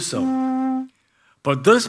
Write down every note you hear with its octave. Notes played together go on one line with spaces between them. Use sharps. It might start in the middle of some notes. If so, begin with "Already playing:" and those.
C4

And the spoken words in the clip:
so. But this